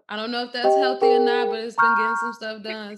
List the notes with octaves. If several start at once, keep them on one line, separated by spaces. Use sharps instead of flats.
G4 D#5 G5
G#4 A#4 G5
A#5 C#6 F6 G6